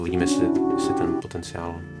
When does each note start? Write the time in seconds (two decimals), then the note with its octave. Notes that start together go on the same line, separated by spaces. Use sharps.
0.08 F#4
0.21 C#4
0.27 D4
0.41 E4
0.56 F#4
0.70 G4
0.84 G4
1.03 E4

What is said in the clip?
Uvidíme, jestli, jestli ten potenciál